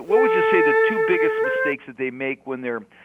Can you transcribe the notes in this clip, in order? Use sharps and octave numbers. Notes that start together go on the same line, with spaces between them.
A4
C5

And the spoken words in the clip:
what would you say the two biggest mistakes that they make when they're,